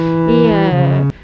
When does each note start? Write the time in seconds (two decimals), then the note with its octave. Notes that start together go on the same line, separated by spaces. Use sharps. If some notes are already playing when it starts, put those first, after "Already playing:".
Already playing: E3
0.75 C#3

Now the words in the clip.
et euh,